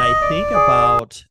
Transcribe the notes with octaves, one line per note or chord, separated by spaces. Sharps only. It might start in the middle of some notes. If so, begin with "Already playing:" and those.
Already playing: D#5
D5
G#4